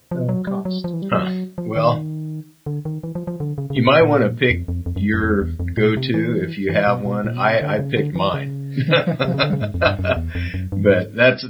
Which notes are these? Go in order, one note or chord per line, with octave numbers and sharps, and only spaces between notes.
F3
F#3
G3
F#3
F3
E3
G3
F#3
F3
D#3
D3
D#3
E3
F3
F3
D3
C#3
C#3
C3
B2
A#2
F2
F2
F2
F#2
G2
F#2
F2
E2
F2
A#2
C3
E3
E3
B2
B2
A#2
B2
C3
D3
C#3
D3
E3
C#3
C3
C#3
D3
C#3
G#2
F2
G2
F#2
E2
F2
F#2
G2
G#2